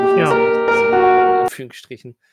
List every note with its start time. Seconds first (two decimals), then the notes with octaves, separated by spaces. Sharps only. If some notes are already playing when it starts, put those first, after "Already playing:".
Already playing: G4
0.31 A#4
0.68 A#4
0.93 F#4
1.17 A#4